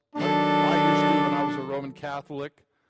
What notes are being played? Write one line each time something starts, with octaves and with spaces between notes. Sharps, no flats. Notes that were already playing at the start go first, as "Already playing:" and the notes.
D#3 F#3 D4 A4